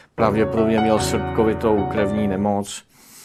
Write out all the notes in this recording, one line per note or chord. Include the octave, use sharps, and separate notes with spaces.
E2 C#3 F#3 B4
C#5
E5
F#5
E2 C#3 F#3
E2 C#3 F#3 F#5
D5
D5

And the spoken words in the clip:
Pravděpodobně měl srpkovitou krevní nemoc